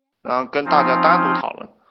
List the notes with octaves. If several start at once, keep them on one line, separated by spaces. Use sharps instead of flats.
F3 C4 C#4 D#4 F4 C5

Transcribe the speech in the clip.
然后跟大家单独讨论，